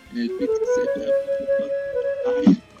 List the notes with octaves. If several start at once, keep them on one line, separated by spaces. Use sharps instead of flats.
F#4
B4
A4
A4
B4
C#5
C#5
C#5
C#5
C#5
B4
C#5
C#5
B4